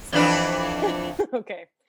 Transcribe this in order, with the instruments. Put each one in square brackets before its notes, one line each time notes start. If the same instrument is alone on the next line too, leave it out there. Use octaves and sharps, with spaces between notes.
[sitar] F2 E3 D4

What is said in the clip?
So okay,